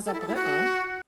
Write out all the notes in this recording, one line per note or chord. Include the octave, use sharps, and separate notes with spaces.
A4
E4
A4
E4
F#4